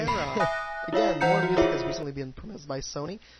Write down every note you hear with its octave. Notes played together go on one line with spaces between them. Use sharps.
B5 C7
E5 G#5 D#6 F#6 A#6
E4 F4 C#5 F5
E3 C5 F#5 A#5 G6 C#7
F#4
E4 F4 G#4 C5 C#5 E5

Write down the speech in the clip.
era. Again, more music has recently been promised by Sony,